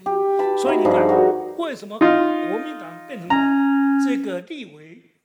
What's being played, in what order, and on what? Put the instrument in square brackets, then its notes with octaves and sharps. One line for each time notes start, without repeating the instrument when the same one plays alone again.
[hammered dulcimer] G4
B4 A5 B5
D#4 E4 F#4
G2 F3 D#4 G#4
F#4 A#4
[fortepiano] D#4 F4
[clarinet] C#4 [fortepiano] A#5